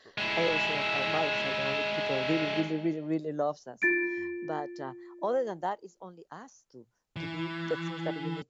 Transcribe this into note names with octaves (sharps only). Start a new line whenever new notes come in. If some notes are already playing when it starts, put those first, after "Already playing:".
G#3 E4
F4 A6 D7
E3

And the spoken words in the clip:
Right. I always say that our mothers are the only people that really, really, really, really loves us. Mm. But uh, other than that, it's only us to to do the things that we need